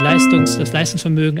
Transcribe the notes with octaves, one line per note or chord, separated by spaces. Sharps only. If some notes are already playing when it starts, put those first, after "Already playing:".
Already playing: C5 E5
C4
A#2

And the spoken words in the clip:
Leistungs-, das Leistungsvermögen